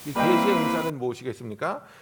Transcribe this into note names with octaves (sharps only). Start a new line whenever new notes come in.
G3 A#3 C4 E4 B4 D#5 G5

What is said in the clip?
이 계시의 은사는 무엇이겠습니까?